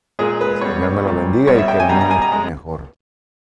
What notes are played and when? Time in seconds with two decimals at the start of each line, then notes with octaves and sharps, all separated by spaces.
0.19 A#2 G#3 G#4
0.41 B4
0.61 B2 G3 C#5
1.05 A#2 G3
1.47 B2 G3 C#5
1.58 E5
1.68 G5
1.80 G#5
1.89 B2 G3 A#5
2.01 A#5
2.11 G#5
2.22 A#5
2.32 G#3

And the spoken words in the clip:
El Señor me lo bendiga y que el niño esté mejor.